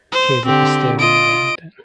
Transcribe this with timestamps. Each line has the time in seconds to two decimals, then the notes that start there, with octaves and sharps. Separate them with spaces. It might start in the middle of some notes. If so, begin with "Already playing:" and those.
0.12 C5
0.45 D3 C4 G4
0.99 F4 D#5 D7